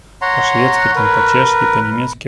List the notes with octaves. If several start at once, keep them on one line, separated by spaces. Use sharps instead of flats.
C#5 F#5 A#5 C6
A#4 B4